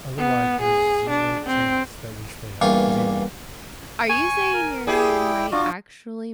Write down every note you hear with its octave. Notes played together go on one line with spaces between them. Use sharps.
B3
G#4
D4
C4
E2 G2 A#3 F4 C#6
G#5 C#6
A#4
E4 G4 G#4 D5 G5
D4 F4 F#4